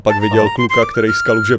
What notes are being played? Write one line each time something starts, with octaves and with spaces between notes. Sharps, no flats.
A5
A#5
A5
A#5
C6
C6
D6
F6
F6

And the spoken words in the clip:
pak viděl Aha. kluka, který z kaluže